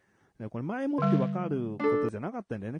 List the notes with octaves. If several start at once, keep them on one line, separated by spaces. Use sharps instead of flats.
D3 G3
D4 A4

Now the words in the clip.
これ前もって分かることじゃなかったんだよね。